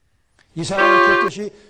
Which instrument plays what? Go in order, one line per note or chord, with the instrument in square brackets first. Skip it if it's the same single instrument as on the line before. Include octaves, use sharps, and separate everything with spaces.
[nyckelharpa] F4 [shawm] G4 [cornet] C#5